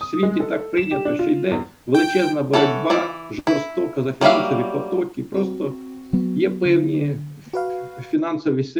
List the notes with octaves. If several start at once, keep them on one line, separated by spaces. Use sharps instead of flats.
D#6
G#3
A4
E7
G4
D4
F4
E2
G5
E3 C#4 A4 C#5 F#5
E3 E4 D5
E4
F#3 G3 A#3 E5 F5
C4 F#4
F#3 B3
D3
F#4 B4 F5